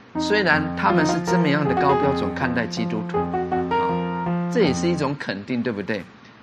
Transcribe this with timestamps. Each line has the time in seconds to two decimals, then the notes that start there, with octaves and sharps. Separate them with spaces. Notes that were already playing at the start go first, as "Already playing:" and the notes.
0.15 F2 D#4
0.52 F2
0.90 F3 F4
1.00 D#4
1.09 F4
1.27 F3 A#4
1.65 F2 G#4
1.77 F#4
1.89 G#4
2.02 F2
2.40 F3
2.77 F3
3.14 F2 G#4
3.34 F#4
3.51 F2 F#4
3.71 A#4
3.89 F3
4.26 F3
4.64 F2